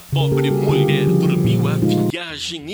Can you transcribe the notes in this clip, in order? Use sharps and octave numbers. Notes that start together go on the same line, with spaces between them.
C#3
A#4
A#3 G4 A4
G3 F#4 G#4
D3 F4 G4
G3
F3
F3
A#2
A#2
G#3 D#4 F4